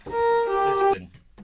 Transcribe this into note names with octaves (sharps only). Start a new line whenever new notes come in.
A#4
G4